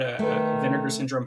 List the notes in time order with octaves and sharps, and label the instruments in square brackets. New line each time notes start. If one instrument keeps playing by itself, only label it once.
[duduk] D#3 [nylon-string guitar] A3 B4